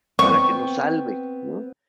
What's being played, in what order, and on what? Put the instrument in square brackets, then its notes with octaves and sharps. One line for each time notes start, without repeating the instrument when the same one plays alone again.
[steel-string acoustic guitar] B3 C4 [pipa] C#6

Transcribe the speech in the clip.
para que nos salve, ¿no?